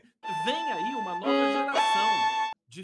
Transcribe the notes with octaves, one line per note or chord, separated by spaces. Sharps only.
A5
C#4 G#4
A5 C#6